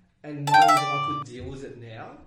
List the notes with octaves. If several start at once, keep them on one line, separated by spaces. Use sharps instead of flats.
A5
G5
F5
E5
D5